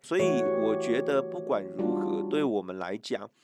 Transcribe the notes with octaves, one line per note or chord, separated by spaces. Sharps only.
E3 A3 F#4 C#5
G4
G3 D4 D#4 F4 F#4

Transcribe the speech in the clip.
所以我觉得不管如何，对我们来讲，